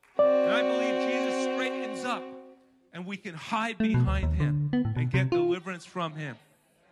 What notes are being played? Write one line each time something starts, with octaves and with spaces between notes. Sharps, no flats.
C4 F#4 D5
A3
B2
D2
D#2
D3
B3
A2
B2
C3
F4